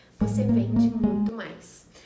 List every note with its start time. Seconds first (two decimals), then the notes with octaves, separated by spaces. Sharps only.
0.21 A2 G#3
0.49 A#3
0.76 A#3
1.04 G#3